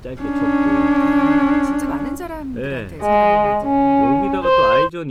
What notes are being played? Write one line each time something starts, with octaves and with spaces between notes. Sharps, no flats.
C#4 D4
G#3
C#4
C5